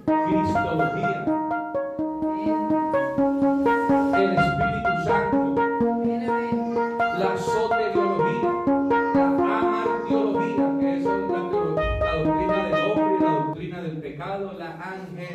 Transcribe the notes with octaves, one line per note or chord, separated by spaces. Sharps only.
D#4
D#4
F5
F5
F5
D#4
F5
C#5
D#4
D#4
D#4
D#4
C#5
C#4
C#4
A#4
C#4
F5
F5
F5
F5
A#4
C#4
A#4
A#3
A#3
A#4
A#3
A#4
F5
A#4
A#4
F5
F4
A#4
F4
C#4
A#4
C#4
F4
F4
A#4
C#4
A#4
C#4
C#4
A#4
F4
G#4
D#5
D#5
D#4
D#5
D#5
D#4
D#4